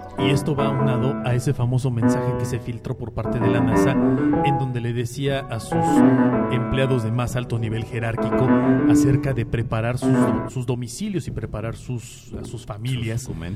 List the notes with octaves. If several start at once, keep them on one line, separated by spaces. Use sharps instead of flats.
G2
A2
A2
B2
A2
G2
F2
G2
B2
C3
D3
E3
E3
D3
B2
C3
B2
A2
A2
A2
B2
C3
D3
C3
B2
A2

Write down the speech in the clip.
Y esto va aunado a ese famoso mensaje que se filtró por parte de la NASA, en donde le decía a sus empleados de más alto nivel jerárquico acerca de preparar sus, do- sus domicilios y preparar sus, a sus familias Sus